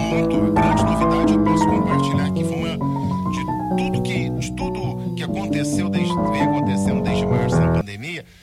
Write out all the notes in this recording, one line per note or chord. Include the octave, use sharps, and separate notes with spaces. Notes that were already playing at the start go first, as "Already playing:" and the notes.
Already playing: A1 G#5
E3
G#2
A1 A5
A#5
A1
B5
E3 C6
G#2
E3 B5
A#5
F#1
B5
C#3 C6
F#2
E3
F#1
C#3 B5
A#5
F#2
B5
B1 C6
B5
B1 A5
G#5
F#3 G5
B2
B1
B1
F#3 A5
B2
F3
G#1
D3
G2
F3
B5
G#1
B5
D3 A5
G2
F#1
F#1
B2
E2